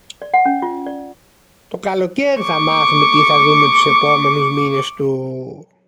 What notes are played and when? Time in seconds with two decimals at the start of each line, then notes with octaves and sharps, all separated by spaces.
0.22 D5
0.34 F#5
0.45 C#4
0.62 F4
0.86 D5
2.41 C#6 D6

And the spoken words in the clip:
Το καλοκαίρι θα μάθουμε τι θα δούμε τους επόμενους μήνες του,